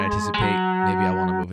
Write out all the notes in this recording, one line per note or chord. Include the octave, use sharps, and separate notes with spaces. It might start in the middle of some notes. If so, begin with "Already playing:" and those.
Already playing: G#3
G#3
F#3